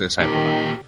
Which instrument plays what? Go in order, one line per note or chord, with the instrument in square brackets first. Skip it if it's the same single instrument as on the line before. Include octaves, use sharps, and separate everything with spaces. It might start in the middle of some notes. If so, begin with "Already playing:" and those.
[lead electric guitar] A#2 G4 [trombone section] D#3